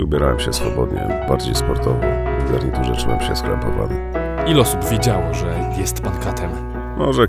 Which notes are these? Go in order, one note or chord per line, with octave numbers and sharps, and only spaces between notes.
B2 A4
B4
B2
F#3 C#5
F#3
F#5
F#3 E5
F#5
F#3
C#3
C#3
F#3 E5
C#3
F#3
B2 F#5
B2
F#5
B2
B2
F#3
F#3
E3 E5
C#3 E5
C#3 F#5
E3 E5
F#5
C#3 E5
C#3
F#3 F#5
F#3
B2
B2
B2
B2